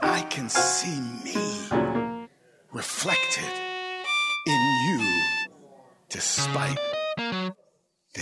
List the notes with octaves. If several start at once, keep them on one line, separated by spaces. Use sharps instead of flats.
D#4 G4 F#5 C#6
F#4 C5 F5 G#5
G#3
D2 A#2 C#3 F#3
A#3
C5
F#4
D6
A#5
A5
C#3
D5
D#5
A#3
F#3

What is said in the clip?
I can see me reflected in you despite the